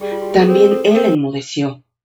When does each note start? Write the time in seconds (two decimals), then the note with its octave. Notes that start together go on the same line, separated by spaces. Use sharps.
0.01 G3 G#4
0.12 F4
0.22 F#4
0.31 G4
0.38 B3 G#4
0.47 C4 A4
0.71 A4
0.91 A4
0.95 C4 A#4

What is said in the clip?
también él enmudeció